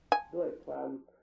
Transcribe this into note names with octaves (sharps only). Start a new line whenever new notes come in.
G#5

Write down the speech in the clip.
ด้วยความ